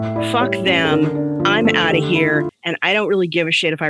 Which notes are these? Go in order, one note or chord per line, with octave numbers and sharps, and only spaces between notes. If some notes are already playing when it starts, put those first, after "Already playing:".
Already playing: A2 E5
E4 D5
G3 C#5
C#4
A4
D3 A#4
D4
F3
A3
D3 G4
E4
F4